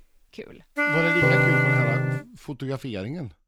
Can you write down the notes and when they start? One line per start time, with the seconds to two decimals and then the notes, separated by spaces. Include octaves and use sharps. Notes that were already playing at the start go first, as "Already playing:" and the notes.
0.76 D4
1.22 C3 D#3 B4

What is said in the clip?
kul. Var det lika kul på den här fotograferingen?